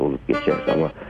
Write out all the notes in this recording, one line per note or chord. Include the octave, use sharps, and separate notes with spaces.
D4
C4
C#4